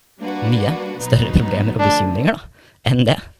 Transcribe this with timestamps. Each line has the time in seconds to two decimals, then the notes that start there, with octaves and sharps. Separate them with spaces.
0.20 G3 A#3 D4 F#4 B4
1.00 B2 F#3 B3 D#4
1.79 D3 F3 A3 D4